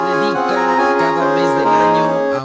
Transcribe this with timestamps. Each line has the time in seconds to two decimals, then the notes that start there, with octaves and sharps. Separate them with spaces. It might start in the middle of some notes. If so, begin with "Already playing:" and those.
Already playing: C#4 F4 G#4
0.13 G#5
0.35 C4 F4 G#4 F#5
0.47 G#5
0.56 A#5
0.68 A#5
0.78 C#4 F4 G#4 G#5
0.99 A#5
1.20 C#4 F4 G#4 C5
1.42 A#4
1.56 C5
1.64 A#3 D#4 G#4 A#4
1.79 C5
1.93 C#5
2.07 C#4 G#4